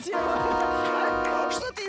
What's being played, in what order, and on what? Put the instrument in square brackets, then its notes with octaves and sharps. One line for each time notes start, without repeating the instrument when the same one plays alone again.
[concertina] B3 D#4 F4 F#4 A#4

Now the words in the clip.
тему. А что ты